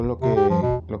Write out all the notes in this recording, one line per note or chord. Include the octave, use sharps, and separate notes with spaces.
C3
G4
F3
B2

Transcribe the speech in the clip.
es lo que, lo